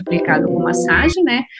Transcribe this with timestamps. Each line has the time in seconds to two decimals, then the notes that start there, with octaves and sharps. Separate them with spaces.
0.07 D#4 E4 G4 B4 C5
0.27 C#3 F3 A#3 C4 C#4
0.47 F3 F#3 B3 F4
0.93 D#2 C#6 D#6